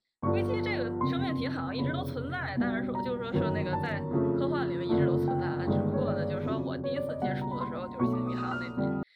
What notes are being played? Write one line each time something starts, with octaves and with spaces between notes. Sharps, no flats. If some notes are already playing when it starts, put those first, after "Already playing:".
G1 G2 D3 F3 C#6
F#1 F2 C3 C6
F1 E2 C#3 B5
B1 B2 G3
A#5
G1 F#2 D#3 F#3
A5
F2 C#3 F3 A3
F#1 F2 D3 F3 A3
G5
G1 G2 D#3 G#3
C#5
D5
F2 C#3 F#3
C#5
D5
D#5
C#2 B2 G3 F#5
A#5
B5
C6
B1 B2 F#3 A3 C#6
D6
D#6
D#6
F6
F2 D3 G3